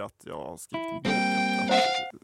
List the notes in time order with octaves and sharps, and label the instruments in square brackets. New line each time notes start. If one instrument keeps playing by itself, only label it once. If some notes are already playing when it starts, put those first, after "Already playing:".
[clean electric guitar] E4
[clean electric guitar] G3 A#3 C4 [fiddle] G5
[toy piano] C5 F#5 [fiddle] F5